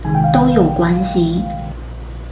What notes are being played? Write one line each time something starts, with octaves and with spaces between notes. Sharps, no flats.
C3 D#3 G#3 G#5
G5
F5
G5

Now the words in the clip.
都有关系。